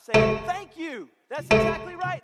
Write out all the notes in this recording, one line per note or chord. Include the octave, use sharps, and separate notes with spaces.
A3
A3